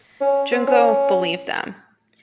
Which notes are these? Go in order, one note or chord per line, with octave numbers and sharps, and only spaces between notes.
C#4
C4
C#4